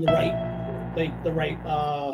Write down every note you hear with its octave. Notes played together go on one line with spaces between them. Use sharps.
B1 A#2 F3 E5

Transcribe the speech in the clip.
the right, like the right uh